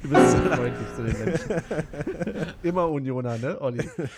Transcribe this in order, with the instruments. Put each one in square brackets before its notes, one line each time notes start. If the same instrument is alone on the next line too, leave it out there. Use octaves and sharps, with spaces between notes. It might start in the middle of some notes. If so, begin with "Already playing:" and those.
[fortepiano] A#1 B2 C4 D4 F#4 F#5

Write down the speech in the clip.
Du bist so freundlich zu den Menschen. Immer Unioner, ne, Olli?